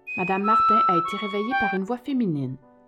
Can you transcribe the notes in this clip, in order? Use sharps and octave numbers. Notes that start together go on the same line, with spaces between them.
D#7
E6
C#6
G5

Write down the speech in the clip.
Madame Martin a été réveillée par une voix féminine.